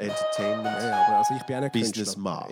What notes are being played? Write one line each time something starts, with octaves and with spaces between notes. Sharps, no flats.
D#5
D#5
F#5
G#5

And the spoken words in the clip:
Entertainment. Ja, ja, aber also ich bin auch nicht Businessman.